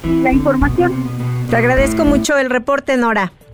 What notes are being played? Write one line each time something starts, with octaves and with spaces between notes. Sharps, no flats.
E3 C4
D3 C4
B2 B3
C3
C3
B2
B2
B2
A2 A3
A3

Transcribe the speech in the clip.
la información. Te agradezco mucho el reporte, Nora.